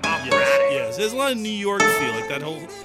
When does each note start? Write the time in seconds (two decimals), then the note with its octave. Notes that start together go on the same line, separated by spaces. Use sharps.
0.04 G#5
0.31 C#5
1.80 A4